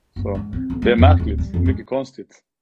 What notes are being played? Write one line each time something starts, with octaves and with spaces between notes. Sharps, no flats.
F#1
G#2
C4
B1
G#3
F2
D1
G3
F2
G#3